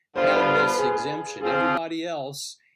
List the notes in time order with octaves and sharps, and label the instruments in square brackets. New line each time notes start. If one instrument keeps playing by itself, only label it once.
[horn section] D3 G3 B3 F4 [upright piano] C5
[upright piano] B4
B4
G#4
[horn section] F3 C4 F4 [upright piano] G#4